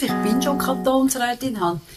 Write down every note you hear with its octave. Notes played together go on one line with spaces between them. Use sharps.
F#3 B3 G#4 D#5